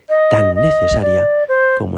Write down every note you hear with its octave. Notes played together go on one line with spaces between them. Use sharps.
D#5
D#5
D5
C5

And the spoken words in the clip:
tan necesaria como